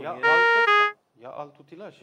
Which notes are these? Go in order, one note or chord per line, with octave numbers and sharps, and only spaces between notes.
A#4
G#4